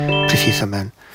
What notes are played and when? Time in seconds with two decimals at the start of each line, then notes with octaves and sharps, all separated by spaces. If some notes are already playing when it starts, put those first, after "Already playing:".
Already playing: D3
0.08 G3 E7 G7
0.23 A6
0.40 E7 G7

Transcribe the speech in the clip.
Precis som en